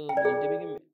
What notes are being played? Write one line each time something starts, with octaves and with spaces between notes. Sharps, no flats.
G5
D5
G#4